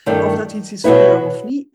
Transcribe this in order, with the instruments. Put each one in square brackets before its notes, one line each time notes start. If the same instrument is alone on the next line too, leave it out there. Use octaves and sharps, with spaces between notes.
[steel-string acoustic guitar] G2 D#3 A3
B2 F#3 B3 E4 B4